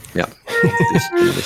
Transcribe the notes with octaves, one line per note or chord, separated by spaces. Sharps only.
A#4
A#5
G5
F4